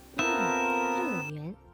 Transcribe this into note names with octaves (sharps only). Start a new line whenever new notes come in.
B3 C4 F4 A4 A#4 E5 E7